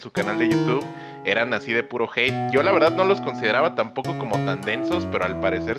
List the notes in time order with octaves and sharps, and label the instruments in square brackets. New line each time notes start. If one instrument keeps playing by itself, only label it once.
[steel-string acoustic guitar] F#3
E3
D#3
C#3
B2
A2
B2
C#3
C#3
A2
F#2
E2